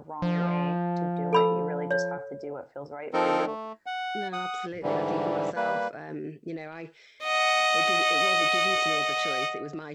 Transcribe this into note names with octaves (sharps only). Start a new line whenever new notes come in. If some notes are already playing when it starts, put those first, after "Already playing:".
F3
A4 B5 E6
C#5
F3 C4 D#4 A4 A#4
A3
F#5
F#5 D#6
G#2 D3 E3 G3
G3 A#3 B4
D#5 F#5